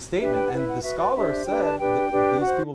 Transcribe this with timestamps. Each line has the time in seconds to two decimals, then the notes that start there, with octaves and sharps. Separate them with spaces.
0.19 D4 G4 B4 E5
0.35 G5
0.46 F#5
0.52 E4 B4
0.58 E5
0.68 F#5
0.82 F#4 B4 E5
0.98 D5
1.11 F#5
1.14 D4 G4 C5 E5
1.46 D4 G4 B4 G5
1.63 A5
1.78 D4 G4 B4 G5
2.10 D4 G4 B4
2.41 F#4 C5 F#5